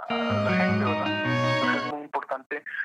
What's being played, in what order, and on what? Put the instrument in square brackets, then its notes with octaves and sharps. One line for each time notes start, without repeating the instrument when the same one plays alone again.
[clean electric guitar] A#3 [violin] D#5
[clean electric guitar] G#2
F#3
G#2
D#4
D#4
[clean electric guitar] B2 [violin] C#5
[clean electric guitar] D#4
B3